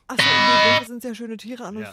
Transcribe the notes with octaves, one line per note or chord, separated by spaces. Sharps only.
D#5 B5